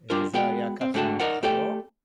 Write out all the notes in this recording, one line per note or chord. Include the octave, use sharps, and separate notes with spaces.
G3 D4 F4 A#4
G#3 B3 F#4 G5
C4
G#2 D3 A3 F#4 G5 A5
D#4 A#4 D5 F#5
A3 G4 A4 D5 G5